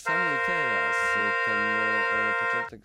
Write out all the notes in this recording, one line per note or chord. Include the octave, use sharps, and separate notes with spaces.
A#4 C5 F5